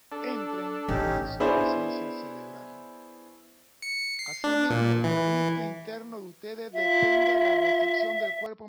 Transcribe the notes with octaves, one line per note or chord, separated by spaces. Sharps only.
D4 A4
A1 C#4 D#4 G4
B3 D4 E4 G#4 C5 C#5
C#7
C7
D4
A#2
E3
F4 E5